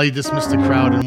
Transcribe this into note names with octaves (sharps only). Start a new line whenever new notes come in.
D#4
D4
G2 C#4
D3 C4
B3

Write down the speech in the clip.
he dismissed the crowd. And